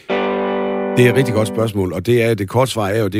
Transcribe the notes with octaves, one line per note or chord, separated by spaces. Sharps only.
G3 B3